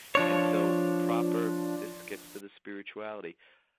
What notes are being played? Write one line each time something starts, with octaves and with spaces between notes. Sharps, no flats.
F3 D4 C#5